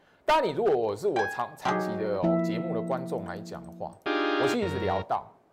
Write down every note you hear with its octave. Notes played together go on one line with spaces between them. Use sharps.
G5 G#5
F#3 D#4 G4 G#4
F3 A#3 E4 E5
D4 D#4 F4 G4 G#4
F#2 A#4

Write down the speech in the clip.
当然，你如果我是我长长期的哦节目的观众来讲的话，我其实聊到，